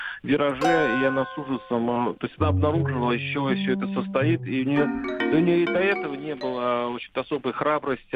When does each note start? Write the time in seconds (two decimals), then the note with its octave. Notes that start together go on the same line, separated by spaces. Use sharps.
0.61 C5 F#5
2.40 F#2
2.74 C#3
3.48 G3
4.21 B2
4.76 A#3 B3 C#4 G4
5.04 F#4 D#5
5.20 A#3 C#4 D#4 F4 A#4
5.67 G#3 F4 A#4
5.92 F#4 F#5
6.41 D5